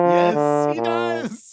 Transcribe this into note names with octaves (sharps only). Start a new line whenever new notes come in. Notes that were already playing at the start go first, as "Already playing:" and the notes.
Already playing: F3
D3
A#2